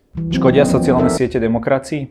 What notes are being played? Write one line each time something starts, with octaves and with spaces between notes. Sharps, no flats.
E3 G3
E3 F#3 A#3 C4
B3 C#4 C5 D#5
F3 A#3
C5
D#4 A4 A#4 D5 E5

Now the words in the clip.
Škodia sociálne siete demokracii?